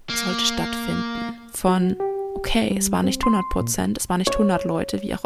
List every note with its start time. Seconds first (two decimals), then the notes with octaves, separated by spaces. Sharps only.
0.10 A#3
1.69 F#4
2.00 G4
2.70 G3
3.04 C4
3.23 C6
3.61 A#2
4.27 C#5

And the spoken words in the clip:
sollte stattfinden von, okay, es war nicht 100 Prozent, es war nicht 100 Leute, wie auch